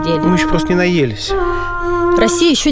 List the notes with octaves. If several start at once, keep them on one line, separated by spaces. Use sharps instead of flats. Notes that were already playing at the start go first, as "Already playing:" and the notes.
Already playing: D#4
G4
F4